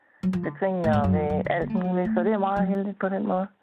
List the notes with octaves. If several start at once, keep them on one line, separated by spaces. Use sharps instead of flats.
F#3
F3
D3
A2
G#2
F#2
F2
F#2
D3
B3
A3
G#3
F#3
A3
F#3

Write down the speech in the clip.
ved tingene og ved alt muligt, så det er meget heldigt på den måde.